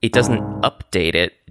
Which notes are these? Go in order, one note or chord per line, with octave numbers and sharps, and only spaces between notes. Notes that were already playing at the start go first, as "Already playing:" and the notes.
C2 G#2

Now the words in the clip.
It doesn't update it